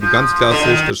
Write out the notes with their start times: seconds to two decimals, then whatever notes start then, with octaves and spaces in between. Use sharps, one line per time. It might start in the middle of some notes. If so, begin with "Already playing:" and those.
Already playing: F3
0.51 D3
0.62 D#3